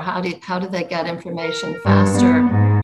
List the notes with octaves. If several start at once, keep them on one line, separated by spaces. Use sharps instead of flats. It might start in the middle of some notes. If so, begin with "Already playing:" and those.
A#4
G2
B3
G#2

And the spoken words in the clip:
How do, how do they get information faster,